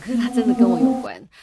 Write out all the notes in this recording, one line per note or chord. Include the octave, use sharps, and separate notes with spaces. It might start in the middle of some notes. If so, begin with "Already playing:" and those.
A#3
B3
B3
B3
A#3
B3
C4